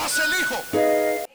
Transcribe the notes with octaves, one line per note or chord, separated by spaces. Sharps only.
F#6
D#4 G#4 B4 D#5 F5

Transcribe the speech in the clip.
hace el Hijo.